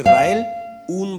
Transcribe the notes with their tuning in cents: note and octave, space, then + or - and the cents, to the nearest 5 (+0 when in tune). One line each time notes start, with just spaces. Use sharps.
F5 -25